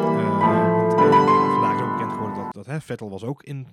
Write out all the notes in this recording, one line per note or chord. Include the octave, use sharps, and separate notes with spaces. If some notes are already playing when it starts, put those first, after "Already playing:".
Already playing: E3 G3 A#3 B5
A2 F3 A3 B5
D3 G3 B3 B5
B5
C6